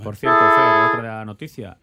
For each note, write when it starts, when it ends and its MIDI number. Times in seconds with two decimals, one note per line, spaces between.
0.25 0.95 64
0.25 0.95 68
0.25 0.95 69